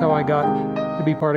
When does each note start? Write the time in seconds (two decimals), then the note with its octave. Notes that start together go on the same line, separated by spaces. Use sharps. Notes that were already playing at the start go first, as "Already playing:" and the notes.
Already playing: F2 C3 G3 A#3 F5
0.09 G5
0.43 C3 D#3 G#3 G5
0.76 D#5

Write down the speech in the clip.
how I got to be part